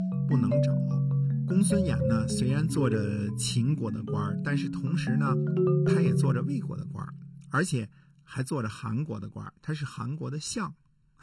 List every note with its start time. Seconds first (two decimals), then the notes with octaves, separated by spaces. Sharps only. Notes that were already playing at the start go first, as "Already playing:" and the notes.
Already playing: F#3
0.12 C#3
0.31 B3
0.51 C#3 D5
0.71 F#3
0.91 C#3
1.11 C#3
1.30 A3
1.50 F3
1.70 E2 C#5
1.90 C#3
2.00 C5
2.10 A3
2.29 G#3 G#4
2.50 B2
2.69 C#4
2.78 G#4
2.89 B2 A4
3.09 G#3
3.29 B2
3.48 F#3
3.68 C#4
3.88 A3
4.08 D3 G#4
4.28 F#3
4.48 C#4
4.67 F3
4.87 D3
5.07 A3
5.27 D3 F#4
5.47 F3
5.57 F#4
5.67 D3
5.86 F3 G4
6.06 C#3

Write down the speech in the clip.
不能找公孙衍呢，虽然做着秦国的官但是同时呢，他也做着魏国的官而且还做着韩国的官他是韩国的相，